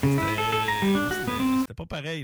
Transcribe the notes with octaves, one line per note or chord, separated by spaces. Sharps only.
C#3
E4
A4
A4
A#5
G3
D4
F#4
B3
C4